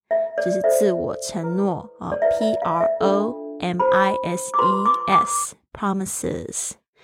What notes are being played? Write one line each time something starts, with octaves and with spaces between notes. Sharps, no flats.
E5
D5
F4 A4 C5 E5
E4 B4
D5
E4 B4 E5
E5
F5
E5
D4 F4 A4
E4 G4 C5 B5
D6
F4 B4 C6
D6
D6